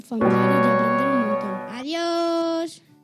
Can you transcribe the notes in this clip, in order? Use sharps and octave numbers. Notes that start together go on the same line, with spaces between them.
B2 G3 C#5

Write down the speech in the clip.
familiares y aprender un montón. ¡Adiós!